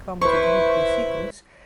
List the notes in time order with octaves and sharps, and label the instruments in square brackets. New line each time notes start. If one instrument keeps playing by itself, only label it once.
[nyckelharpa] E4 E5 [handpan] B4 C5 [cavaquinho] C#6